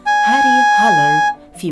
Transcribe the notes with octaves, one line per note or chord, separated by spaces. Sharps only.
G#5